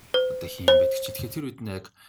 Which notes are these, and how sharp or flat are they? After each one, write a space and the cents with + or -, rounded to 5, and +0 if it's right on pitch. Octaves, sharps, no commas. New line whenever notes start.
C5 -40
C5 +30